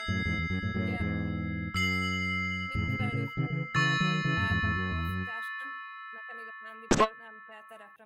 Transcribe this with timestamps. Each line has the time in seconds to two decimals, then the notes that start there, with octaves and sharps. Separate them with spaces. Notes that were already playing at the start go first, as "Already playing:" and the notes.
Already playing: E6 G#6 C7
0.08 F#2 A2
0.25 E2 G#2
0.38 E2
0.50 F#2
0.62 F#2 A2
0.74 F#2 A2
1.00 E2 G#2
1.74 F#2 E6 C7 F#7
2.75 E2 G#2
2.88 G#2 C3
2.99 G#2 C3
3.12 A2 C#3
3.37 C3 D#3
3.50 C#3 E3
3.75 C#3 E3 C#6 E6 A6
4.00 D#3 F#3
4.24 C#3 E3
4.37 F#2 A2
4.50 E2 G#2
4.62 E2 G#2
4.76 F#2
4.91 E2
5.08 F#2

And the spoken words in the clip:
Ugye mindenkivel előfordult már, hogy eltart nyolc futásán, nekem igazándiból nem kell terepre